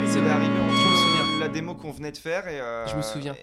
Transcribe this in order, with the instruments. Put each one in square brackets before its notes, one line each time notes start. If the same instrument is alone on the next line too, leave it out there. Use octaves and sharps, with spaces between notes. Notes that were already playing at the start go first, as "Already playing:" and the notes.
Already playing: [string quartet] A#2 G#3 C#4
C#6